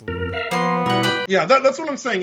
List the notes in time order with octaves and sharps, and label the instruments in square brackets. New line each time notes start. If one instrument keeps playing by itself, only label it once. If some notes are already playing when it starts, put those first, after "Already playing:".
[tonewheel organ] F2 A#4
A#4 E5 F5
[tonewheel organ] F3 [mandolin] A#3 C6 [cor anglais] B3
[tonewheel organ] B2 G3 E4 [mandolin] A#4 F#5
[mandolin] B4 D5 G5